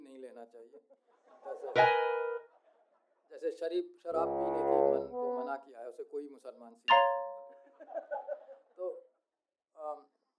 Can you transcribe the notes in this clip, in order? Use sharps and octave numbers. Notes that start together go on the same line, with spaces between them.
A#4 B4 D#5 E5 G#5
C#2
B3
C#5 F5 A#5 C6 A6 F7